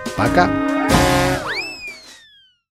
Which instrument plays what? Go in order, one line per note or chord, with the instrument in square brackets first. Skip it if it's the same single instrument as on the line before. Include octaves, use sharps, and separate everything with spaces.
[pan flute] C#4 [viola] D#4